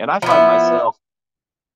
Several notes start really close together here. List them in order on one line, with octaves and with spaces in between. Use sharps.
F3 B3 E4